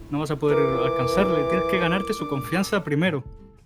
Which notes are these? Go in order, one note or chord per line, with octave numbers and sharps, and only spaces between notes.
E3 A#4 D6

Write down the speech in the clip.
No vas a poder alcanzarle. Tienes que ganarte su confianza primero.